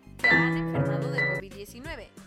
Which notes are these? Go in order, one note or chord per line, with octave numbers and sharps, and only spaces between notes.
B6
E3 A6
C#3
B6